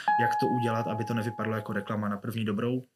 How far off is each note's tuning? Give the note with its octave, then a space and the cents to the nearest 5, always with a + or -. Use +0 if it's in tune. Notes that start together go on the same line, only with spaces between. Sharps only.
G#5 +20